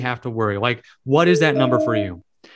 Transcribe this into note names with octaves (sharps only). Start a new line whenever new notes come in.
A4
D#4 D#5 E5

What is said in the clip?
have to worry like what is that number for you